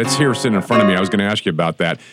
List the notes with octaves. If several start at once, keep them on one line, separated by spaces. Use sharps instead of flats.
C#3 F#3 C4
F4 F#4 C#5 D#5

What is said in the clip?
It's here sitting in front of me. I was going to ask you about that.